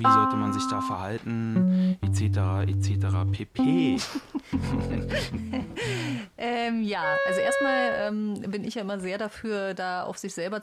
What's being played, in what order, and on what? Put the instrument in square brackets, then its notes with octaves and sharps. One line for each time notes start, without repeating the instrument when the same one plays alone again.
[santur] C4
[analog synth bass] F#3
G2
C4
[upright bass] F1
F2 A3
E3
B2 B3
[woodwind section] C#5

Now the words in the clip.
Wie sollte man sich da verhalten? Etc. etc. pp. ähm, ja, also erstmal ähm, bin ich ja immer sehr dafür, da auf sich selber